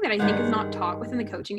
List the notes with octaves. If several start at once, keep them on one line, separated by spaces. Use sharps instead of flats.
G2 D#3 G#3 F#5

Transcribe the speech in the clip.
that i think is not taught within the coaching